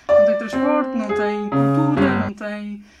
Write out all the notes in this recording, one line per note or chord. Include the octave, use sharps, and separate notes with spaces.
D5
C4
G#4
C#3
G1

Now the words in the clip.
Não tem transporte, não tem cultura, não tem